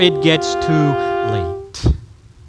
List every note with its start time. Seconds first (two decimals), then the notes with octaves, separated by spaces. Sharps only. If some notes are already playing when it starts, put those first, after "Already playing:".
Already playing: B2 F4 G4
0.31 F4 G4